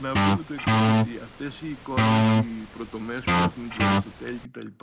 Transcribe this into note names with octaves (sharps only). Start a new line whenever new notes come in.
G2
A2
A2
F2
G2